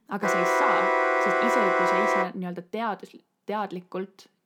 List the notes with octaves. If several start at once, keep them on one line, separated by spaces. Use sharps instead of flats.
E4 F#4 G4 B4 C5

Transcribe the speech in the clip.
aga sa ei saa, sest isegi kui sa ise nii-öelda tead-, teadlikult